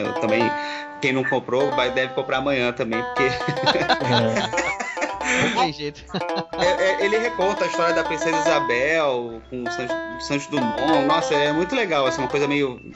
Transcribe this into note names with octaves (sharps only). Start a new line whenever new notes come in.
B3
E3
C4
D4
C4
D4
C4
B3
B3
B3
C4
C4
F4
E4
C4
D4
C4
A3
F3
G3
F3
G3
D3
F3
E3
E3
D4
F4
D4
E4
F4
E4
D4
E4
E4
E4
D4
E4
D4
E4
F4
E4
E4
D4
E4
B3
C4
D4
C4
D4
D4
E4
D4
C4
B3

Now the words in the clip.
também quem não comprou vai, deve comprar amanhã também, porque. É. Não tem jeito. É, é, ele reconta a história da princesa Isabel com o Santos, Santos Dumont. Nossa, é muito legal, assim, uma coisa meio